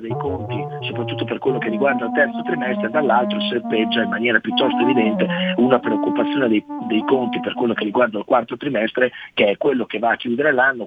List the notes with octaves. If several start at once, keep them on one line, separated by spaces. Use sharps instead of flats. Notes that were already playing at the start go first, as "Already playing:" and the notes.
B2
D3
F#2
G#2
B2
D3
D3
B2
A#2
D3
A#3
G#3
B3
B3
B3
A#3
A#3
B3
B3
G#3
G#3
B3
G#3
G#3
A#3
B3
D4
B3
D4
B3
G#3
F#3
F3
F#3
B3
D4
D4
B3
A#3
D4
B3
B3
G#3